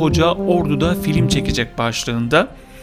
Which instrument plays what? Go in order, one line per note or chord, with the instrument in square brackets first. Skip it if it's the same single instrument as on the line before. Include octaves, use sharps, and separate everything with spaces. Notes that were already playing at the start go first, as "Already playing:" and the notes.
Already playing: [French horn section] F3
[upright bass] E2
[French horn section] G3
[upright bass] F2
F2
F#2
B2
D#3
D3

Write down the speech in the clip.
Hoca Ordu'da film çekecek başlığında.